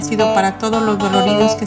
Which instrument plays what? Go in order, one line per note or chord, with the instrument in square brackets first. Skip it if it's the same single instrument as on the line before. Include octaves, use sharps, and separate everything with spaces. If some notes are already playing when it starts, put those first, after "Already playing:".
[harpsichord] A3
C#4
C#4
B3
G#3
A3